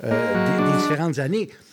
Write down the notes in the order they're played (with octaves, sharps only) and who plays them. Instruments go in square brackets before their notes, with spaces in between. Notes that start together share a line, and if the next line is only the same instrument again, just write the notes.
[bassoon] G#3 [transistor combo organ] A#3
[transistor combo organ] F#3
D4